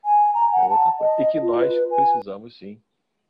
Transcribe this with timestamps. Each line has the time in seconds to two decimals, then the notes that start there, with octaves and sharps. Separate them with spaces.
0.05 G#5
0.34 A#5
0.52 F#5
0.70 A5
1.00 D#5
1.42 F4
1.58 B4
1.91 G#5